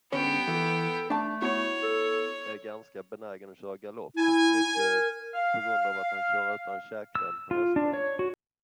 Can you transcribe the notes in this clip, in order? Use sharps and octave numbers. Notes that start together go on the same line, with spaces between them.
D3 B3 C#4 C#5 G5
E3 A4
A3 D4 A5
B3 E4 F#4 C#5
A4
E4 G#5
A#4
F5
E6
F4
D4
C#5
F#4